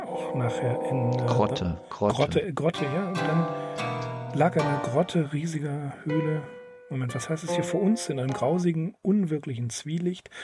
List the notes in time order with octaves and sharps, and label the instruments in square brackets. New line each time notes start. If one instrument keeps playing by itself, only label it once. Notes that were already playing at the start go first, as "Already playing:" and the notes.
[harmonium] D#3 F3 F#3 B3
[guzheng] G3 F4 G4
D3 E3 D#4 F4 G4 C5
B2 A#3 B3 E4 F5
D4 F4 G4 A#4 D5 D#5
[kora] B4
D5
F3
G#3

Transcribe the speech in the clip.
auch nachher in äh, Grotte, Grotte, Grotte, Grotte, ja, und dann lag eine Grotte riesiger Höhle Moment, was heißt es hier? Vor uns in einem grausigen, unwirklichen Zwielicht